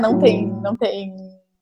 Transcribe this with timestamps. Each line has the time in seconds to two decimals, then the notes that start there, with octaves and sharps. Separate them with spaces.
0.09 A2 F#3